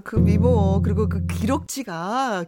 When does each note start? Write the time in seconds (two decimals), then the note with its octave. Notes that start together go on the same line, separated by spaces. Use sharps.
0.16 F2 B2 D#3 F3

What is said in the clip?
그 미모 그리고 그 기럭지가